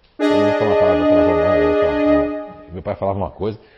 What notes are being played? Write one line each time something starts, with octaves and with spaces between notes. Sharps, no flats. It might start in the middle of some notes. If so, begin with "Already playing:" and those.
D4 G#4 D#5